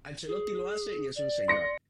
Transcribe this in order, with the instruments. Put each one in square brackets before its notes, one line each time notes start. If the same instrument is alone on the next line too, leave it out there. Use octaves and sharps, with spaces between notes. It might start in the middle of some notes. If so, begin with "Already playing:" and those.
[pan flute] G#4
D5
[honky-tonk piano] C6 A#6 C#7